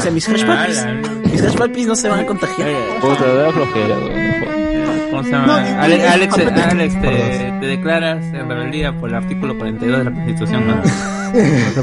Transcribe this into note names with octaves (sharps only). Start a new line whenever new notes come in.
A3
A3
B3
C4
F#4
F#4
F#4
E4
D#4
B3
G3
F#3
G3
F#3
E3
D#3
E3
F#3
A3
B3
E3
A3
G3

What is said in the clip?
sea, mis hash mis hash puppies no se van a contagiar. Puta, da flojera, no. Eh, ¿Cómo se llama? Alex, es Alex, competente. Alex, te, te declaras en rebeldía por el artículo 42 de la Constitución, ¿no? Ah. No